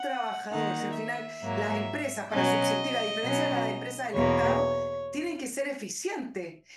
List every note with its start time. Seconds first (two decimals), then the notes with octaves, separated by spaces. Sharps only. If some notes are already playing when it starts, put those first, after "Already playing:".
Already playing: F#5
0.51 D#3 A#3 D#4 F#5
0.96 E5
1.42 G#2 F#3 A#3
2.33 B2 F#3 C#4 D#5
3.23 B2 F#3 C#4
4.15 E2 B2 A#3 C#5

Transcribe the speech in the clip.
trabajador? Si al final las empresas, para subsistir, a diferencia de las empresas del Estado, tienen que ser eficientes.